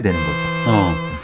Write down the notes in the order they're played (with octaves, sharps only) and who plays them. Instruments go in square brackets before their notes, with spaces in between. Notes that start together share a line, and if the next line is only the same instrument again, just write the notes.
[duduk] E3 [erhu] C5